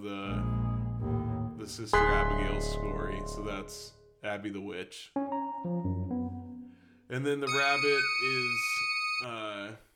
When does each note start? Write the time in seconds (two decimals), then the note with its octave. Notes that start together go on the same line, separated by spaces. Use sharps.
0.23 A#1 G#3
1.00 D#2 A2
1.93 D1 G#4 C6 F#6 B6
5.16 C#4
5.32 A#5
5.65 F3
5.85 F#2
6.11 B3
7.47 D#6 C#7